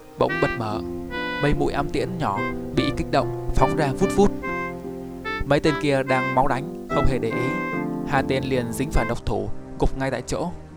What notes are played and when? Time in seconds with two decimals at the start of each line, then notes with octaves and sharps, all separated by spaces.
0.29 F3 C4 F4 G4
0.71 F3 C4 F4
1.12 F3 B3 D4 F4 B4
1.53 F3 B3 D4 F4
1.95 B2 B3 E4 G4
2.36 B2 B3 E4 G4 C5
2.77 B2 B3 F4 D5
3.19 B2 B3 F4
3.60 C3 G3 D4 G4 D5
4.01 C3 G3 D4 G4 D5
4.43 F3 C4 G4 C5
4.84 F3 C4 G4
5.25 G3 D4 G4 A4
5.66 G3 D4 E4 G4
6.08 G3 B3 F4 C5
6.49 G3 B3 F4
6.90 E3 B3 D4 G4 E5
7.31 E3 B3 D4 G4 C5
7.72 D3 F3 A3 C4
8.14 D3 F3 A3 C4
8.55 E3 A3 E4
8.96 E3 A3 E4 C5